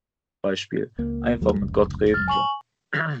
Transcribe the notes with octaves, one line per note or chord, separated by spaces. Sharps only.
C#2 A#3
D#2 F#3 A3
F1 C#2
F6 A6
G#5 C#6 F#7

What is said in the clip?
Beispiel einfach mit Gott reden so.